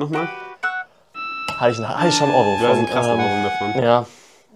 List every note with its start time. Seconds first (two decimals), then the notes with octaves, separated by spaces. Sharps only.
0.13 F#4 G4 B4
0.63 F#5 C#6 E6 F#6
1.16 E6
1.98 D4 A#4 A5
2.28 G#5
3.18 F#5